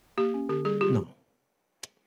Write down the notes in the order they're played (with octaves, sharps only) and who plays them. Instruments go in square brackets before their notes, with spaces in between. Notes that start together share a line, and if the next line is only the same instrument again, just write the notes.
[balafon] A#3 G4
C#4
D3 G4
G3 G#4
F4 G4